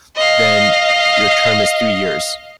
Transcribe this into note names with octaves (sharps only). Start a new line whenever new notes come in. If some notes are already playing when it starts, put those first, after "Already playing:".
D#5 F5